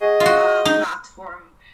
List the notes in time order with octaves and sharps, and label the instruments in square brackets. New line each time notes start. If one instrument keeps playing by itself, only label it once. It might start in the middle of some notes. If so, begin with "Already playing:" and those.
Already playing: [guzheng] F#4 G#4 [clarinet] D#5
[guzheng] F4
F#4
D#4